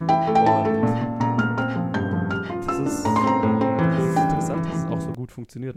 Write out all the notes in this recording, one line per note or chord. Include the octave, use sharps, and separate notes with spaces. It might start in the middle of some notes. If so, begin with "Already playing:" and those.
Already playing: E3
E4 G5
A3
G5
E4 A5
A3
A#2
A#2
A#2 A#5
A#2 F6
C4 F6
F3
G2 G6
F3
G3 F6
F4
F4 E6
D4
A2 A#5
C6
C4 A#5
A2
C4
E3
G3
D4 G5
E3
E3
E3
E3